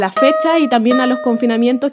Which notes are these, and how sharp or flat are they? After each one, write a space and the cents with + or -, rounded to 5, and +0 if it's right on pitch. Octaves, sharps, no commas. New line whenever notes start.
D#5 +25
D#5 -25